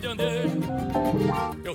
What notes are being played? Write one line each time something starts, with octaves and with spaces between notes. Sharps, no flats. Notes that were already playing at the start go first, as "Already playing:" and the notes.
E3 A#4 D5
D#3 F3 C4 D#4
C2 C4 F#5
B3 D4 C5 E5 G5 A5
C3 D#3 G3 D#4 G#4 A4
F5 G5 A5 C6 D6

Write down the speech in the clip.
de andejo Eu